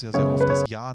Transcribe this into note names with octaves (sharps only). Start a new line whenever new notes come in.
F#2 C#3 G#3 B3 C#5
B4
C#5